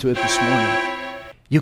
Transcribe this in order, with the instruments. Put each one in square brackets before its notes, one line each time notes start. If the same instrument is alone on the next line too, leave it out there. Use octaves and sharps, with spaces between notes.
[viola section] C4 C#5 [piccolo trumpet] E4 [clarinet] F4 [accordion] G5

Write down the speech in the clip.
to it this morning. You